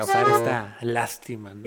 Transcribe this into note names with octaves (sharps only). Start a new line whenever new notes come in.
G4
A#2 G#4